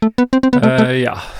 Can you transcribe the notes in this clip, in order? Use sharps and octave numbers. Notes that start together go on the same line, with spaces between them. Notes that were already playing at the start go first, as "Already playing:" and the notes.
A3
B3
C4
C4
B3
A3
A3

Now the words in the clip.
Uh, ja.